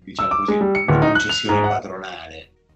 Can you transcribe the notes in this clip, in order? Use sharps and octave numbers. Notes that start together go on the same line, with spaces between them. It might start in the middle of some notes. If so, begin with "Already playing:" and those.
E6
D6
G#3
G3
C#7
D1
D#4
F#6
F7
G#2
F#5